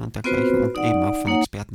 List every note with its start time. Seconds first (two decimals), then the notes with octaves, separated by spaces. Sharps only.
0.24 B3 C4 F4 F#4 B4 C5
0.75 D#4 D5 F#5
1.27 A#3 D#4 C#5 F#5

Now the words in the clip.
und dergleichen und eben auch von Experten